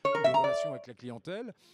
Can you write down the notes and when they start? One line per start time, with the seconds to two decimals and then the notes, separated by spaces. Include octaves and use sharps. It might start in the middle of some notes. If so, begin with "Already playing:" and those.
0.05 C#5
0.15 A#4
0.24 E5
0.34 A#5
0.44 D5